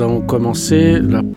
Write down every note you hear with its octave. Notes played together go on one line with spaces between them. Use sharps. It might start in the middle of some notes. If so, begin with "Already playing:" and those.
Already playing: F#3
G#1
G#3
E3
G2
G#1
G#3